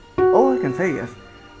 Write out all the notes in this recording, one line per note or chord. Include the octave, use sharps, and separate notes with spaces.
F#4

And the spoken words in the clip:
all I can say is,